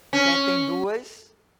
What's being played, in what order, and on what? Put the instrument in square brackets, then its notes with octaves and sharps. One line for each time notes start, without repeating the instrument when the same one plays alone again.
[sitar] C#4